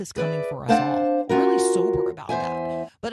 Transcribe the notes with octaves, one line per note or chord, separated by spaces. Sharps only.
G#4 B4 D5 E5
C4 D4 C5 F5 F#5 A5
C#4 F4 F#4 A#4
E2 C5 E5 G#5